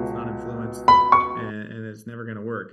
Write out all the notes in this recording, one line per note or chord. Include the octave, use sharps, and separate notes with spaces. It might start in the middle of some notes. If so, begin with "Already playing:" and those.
Already playing: C#2 B2
B5
C#6